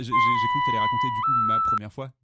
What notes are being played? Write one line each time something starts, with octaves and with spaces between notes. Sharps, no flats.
C6
B5
E6